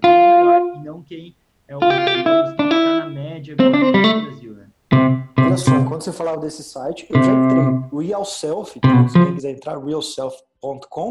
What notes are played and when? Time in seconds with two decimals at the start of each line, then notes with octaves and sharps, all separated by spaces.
0.04 F4
1.82 F4
1.90 G4
1.98 F4
2.07 G4
2.15 F4
2.26 E4
2.59 D4
2.71 E4
3.60 C4
3.74 D4
3.82 C4
3.94 G3
4.04 A3
4.93 C3
5.38 C3
5.67 C3
7.15 C3
8.84 C3
8.93 B2
9.15 F3